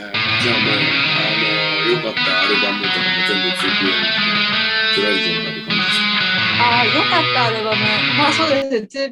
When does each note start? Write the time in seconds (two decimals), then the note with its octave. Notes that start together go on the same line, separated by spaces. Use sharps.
0.15 A2
0.28 A2
0.41 B2
0.53 B2
0.65 C#3
0.78 D#3
0.91 C#3
1.03 D#3
1.16 E3
1.27 D#3
2.17 B3
2.25 C#4
2.30 B3
2.42 C#4
2.55 B3
2.84 F#3
3.01 F#3
3.68 G#3
3.86 A3
4.03 A3
4.18 G#3
4.36 G#3
4.53 A3
5.70 G#3
5.80 F#3
5.88 G#3
6.21 F#3
6.38 A2
6.54 A2
6.72 B2
7.72 B2
7.86 B2
7.98 C#3
8.10 B2
8.22 A2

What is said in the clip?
じゃあもう、あの、良かったアルバムとかも全部 2PM のものがずらりと並ぶ感じですか？ああ、よかったアルバム。まあそうですね。